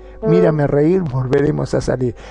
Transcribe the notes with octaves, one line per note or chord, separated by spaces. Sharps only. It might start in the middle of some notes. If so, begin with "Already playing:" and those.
A3